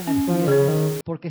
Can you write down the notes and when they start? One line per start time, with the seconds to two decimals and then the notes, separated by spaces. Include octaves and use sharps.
0.07 C#4
0.27 F3
0.47 C#3 G#4 C#5
0.58 C#3
0.68 D#3